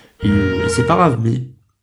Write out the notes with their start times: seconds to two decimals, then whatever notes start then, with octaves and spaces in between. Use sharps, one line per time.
0.22 F2 A#2 A#4